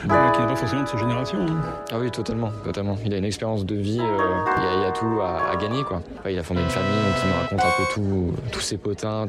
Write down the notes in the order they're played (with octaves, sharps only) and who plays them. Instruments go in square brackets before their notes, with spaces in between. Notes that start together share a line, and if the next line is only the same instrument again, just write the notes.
[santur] E4 G#4 B4 D5
E4 A#5
D#4 A#4 C#5
F#4 A#4 C5 A5
G3 A3 C#5
D6
[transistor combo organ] C3 B3 [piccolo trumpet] E5
[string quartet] C5 C#6 [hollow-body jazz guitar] F#5